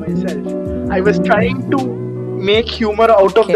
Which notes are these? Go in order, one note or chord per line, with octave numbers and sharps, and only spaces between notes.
F3
F#3 B3
D4 F#4 D5
B3
F#3
F3 D4 F#4 D5
F#3
B2 F#3
A#3 D#4 F#4
B2
A#3 D#4 F#4